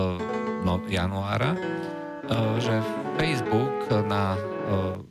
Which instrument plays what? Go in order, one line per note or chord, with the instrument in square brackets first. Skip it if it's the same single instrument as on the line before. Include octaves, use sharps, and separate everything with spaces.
[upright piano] A3 [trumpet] F#4
[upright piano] B3
A3
A3
F#3
F#3
E3
[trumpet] D4
[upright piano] C#3 [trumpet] D4
[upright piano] C#3
E3
F#3
[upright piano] A3 [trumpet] E4
[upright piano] G#3
C#3
[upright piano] D3 [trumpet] F#4
[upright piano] E3
E3
E3
[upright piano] G#3 [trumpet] G#4
[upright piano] B3
[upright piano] D3 [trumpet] A4
[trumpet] C#5
[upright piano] G#3
F#3
E3
D3
C#3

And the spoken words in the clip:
no, januára, že Facebook na